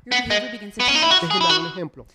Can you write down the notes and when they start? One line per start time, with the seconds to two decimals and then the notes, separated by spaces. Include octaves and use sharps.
0.12 B3
0.30 G#3
0.80 B3
0.88 C#4
0.95 D#4
1.02 E4
1.11 F#4
1.31 G#4
1.41 E4
1.49 F#4